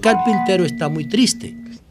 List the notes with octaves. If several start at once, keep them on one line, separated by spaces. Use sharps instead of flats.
F#5 B5 C6
A#3 B6